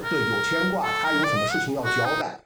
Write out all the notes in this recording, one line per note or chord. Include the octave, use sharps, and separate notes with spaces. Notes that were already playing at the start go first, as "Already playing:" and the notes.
A#4
A4
A#4
D5
D#5
F#5
F#4
D#4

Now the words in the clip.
对，有牵挂，他有什么事情要交代。